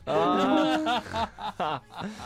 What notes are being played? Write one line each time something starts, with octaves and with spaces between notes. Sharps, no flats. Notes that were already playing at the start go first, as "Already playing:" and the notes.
G#4
D4
G3
C4
D#4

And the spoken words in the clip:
啊，